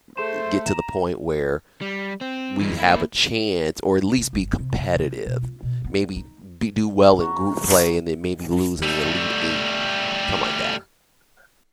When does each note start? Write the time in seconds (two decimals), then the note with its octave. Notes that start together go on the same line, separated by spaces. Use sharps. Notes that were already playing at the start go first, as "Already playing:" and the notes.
0.17 A3 G#4 C5 C6 E7
0.66 A#5 E7
1.81 G3
2.21 C4
2.61 E3 G#3
2.80 A#3 E4
4.17 C3
4.33 G1
4.59 C3
5.26 B2
5.43 F4
5.63 B2
5.84 B3
6.16 D#4
7.19 C#3 F#4 A#5
8.83 G3 A3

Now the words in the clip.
get to the point where we have a chance, or at least be competitive? Maybe be, do well in group play, and then maybe lose in the elite eight, something like that.